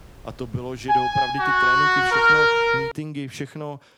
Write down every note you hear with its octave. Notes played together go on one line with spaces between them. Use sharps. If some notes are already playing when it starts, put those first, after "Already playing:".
G#5
F#4
A#4